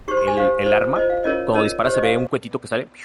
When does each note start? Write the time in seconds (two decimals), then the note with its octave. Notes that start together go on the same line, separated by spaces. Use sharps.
0.08 G4 C5 C#6
0.17 C6
0.27 G#5
0.37 G4 C5 F5
0.66 F4 C5
0.96 F4 C5 D#5
1.10 F5
1.24 C#4 F4 A#4 C#5 D#5
1.54 C#4 F4 A#4 C#5 D#5
1.84 G4 C5 C#5
1.94 D#5
2.03 F5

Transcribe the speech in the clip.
el, arma. Cuando dispara se ve un cuetito que sale